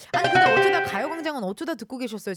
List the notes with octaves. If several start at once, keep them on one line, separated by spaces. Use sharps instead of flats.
F4
G5
F#4
C5
G4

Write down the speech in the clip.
아니 근데 어쩌다 가요광장은 어쩌다 듣고 계셨어요?